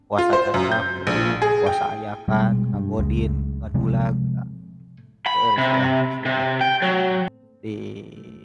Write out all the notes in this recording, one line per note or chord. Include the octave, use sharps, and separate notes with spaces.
F4
C5
F#2
G6
A#1
G#4
G5
B2 G3 G#3
G2
C#2 F#2 G#3
C3 F3 G#3 C4
B5
C3
C3
G5
F#3